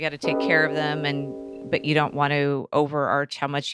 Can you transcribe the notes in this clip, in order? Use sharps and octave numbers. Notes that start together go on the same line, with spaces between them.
C#4 G4 A4 B4 D#5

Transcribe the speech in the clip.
got to take care of them and but you don't want to overarch how much